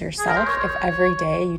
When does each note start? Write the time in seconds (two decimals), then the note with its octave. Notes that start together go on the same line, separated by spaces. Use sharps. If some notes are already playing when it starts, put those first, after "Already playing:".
0.19 G#4
0.28 A#4
0.37 C5
0.46 C#5